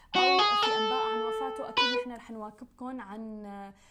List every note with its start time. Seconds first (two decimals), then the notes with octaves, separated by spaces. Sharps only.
0.15 F#4
0.38 G#4
0.62 A4
1.78 B4